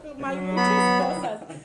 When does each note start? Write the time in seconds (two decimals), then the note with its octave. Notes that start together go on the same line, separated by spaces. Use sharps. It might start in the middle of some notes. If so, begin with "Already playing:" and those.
0.23 F#3
0.57 B3 B5